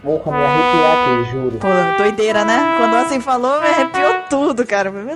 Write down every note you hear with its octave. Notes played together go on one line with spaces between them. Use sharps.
B3
G4
E4
E4
F#4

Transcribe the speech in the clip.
Vou me arrepiar aqui, juro. Pô, doideira, né? Quando Ansem falou, me arrepiou tudo, cara.